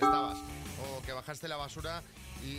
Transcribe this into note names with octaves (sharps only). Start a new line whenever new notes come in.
D4 G#4 G5 D6 E6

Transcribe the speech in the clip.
estabas. O que bajaste la basura y,